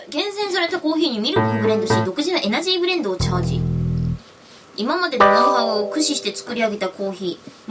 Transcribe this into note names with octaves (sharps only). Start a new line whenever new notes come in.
A2
A3
A2
E1
G4 B4 D5 D#5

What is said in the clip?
厳選されたコーヒーにミルクをブレンドし独自のエナジーブレンドをチャージ。今までのノウハウを駆使して作り上げたコーヒー。